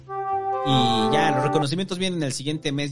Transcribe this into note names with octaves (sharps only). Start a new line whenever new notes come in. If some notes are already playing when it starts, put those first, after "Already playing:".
G4
G4
G4
G4 C5
A3
A3
G4
D4 D5
D4
G4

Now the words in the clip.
Y ya, los reconocimientos vienen el siguiente mes.